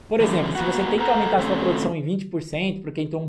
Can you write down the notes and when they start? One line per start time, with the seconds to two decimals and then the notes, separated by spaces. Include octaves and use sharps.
0.20 F#2 D3 E3
0.55 A#3 B3 F#4 F#5
0.99 A4 A#4 C5 F#5 A#5
1.38 C#3 A3 C4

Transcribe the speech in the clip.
Por exemplo, se você tem que aumentar a sua produção em 20% porque entrou um